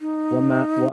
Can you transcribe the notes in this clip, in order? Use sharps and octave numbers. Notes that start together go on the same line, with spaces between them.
D#4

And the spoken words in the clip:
وما,